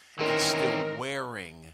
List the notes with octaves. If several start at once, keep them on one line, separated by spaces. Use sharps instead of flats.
D#3 E3 C4 C#4 A#4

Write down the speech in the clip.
and still wearing